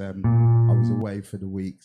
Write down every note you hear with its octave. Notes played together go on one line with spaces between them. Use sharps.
A#2